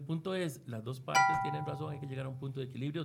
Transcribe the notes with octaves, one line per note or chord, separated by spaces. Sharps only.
G5 B5 F6 B6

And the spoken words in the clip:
punto es, las dos partes tienen razón, hay que llegar a un punto de equilibrio